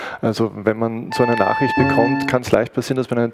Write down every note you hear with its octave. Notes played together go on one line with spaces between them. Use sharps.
A5
C#3 C#4